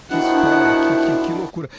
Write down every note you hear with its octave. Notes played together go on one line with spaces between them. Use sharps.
B2 D#3 F3 D4 E4 F#5